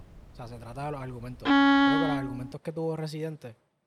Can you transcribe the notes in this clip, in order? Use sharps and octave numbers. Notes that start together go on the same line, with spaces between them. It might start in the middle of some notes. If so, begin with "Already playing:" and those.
C#4